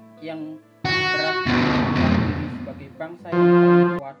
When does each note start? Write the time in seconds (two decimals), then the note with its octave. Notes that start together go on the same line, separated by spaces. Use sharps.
0.85 F#4
1.46 D2 B2
1.95 F2 B2
3.32 F3